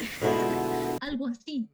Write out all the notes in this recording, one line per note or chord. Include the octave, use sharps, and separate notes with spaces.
B2 D3 G#3 A3 E4 F4